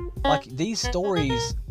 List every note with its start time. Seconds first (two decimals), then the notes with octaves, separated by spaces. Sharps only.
0.25 C#4
0.84 B3
1.04 C#4
1.16 G#4
1.30 A#4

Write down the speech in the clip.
like, these stories